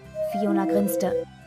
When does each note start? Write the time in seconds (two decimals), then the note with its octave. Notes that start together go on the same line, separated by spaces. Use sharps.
0.15 D#5
0.31 F5
0.47 E4
0.68 B4
0.84 C5
1.07 B4